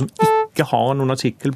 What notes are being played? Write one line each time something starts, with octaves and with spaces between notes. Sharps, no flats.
A4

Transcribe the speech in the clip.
som ikke har noen artikkel